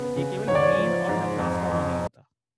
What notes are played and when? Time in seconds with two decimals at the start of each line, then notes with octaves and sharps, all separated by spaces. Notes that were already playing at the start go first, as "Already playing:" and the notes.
Already playing: C#3 B3
0.16 C#3
0.47 G#2 C#5
0.55 D5
0.63 C#5
0.78 F3
1.09 G#2
1.38 F2
1.70 F2